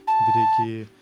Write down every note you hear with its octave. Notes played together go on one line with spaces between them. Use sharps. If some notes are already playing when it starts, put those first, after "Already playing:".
A5